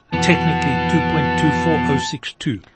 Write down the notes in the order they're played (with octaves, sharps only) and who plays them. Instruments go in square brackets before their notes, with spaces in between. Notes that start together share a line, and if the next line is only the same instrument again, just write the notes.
[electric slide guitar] F2 E3 [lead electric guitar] B3 F#4 [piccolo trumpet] A5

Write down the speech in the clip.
technically 2.24062.